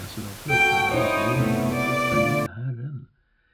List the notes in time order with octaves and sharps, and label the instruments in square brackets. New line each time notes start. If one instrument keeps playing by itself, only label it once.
[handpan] F#4 A4 [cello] G5
[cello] D#4 [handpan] E4 C5 C#5
[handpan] C3 B3 [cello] A3
[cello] D5
[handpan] D3 A3 F4